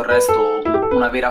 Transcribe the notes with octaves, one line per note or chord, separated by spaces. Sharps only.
B4
A4
E4
G4
A4
B4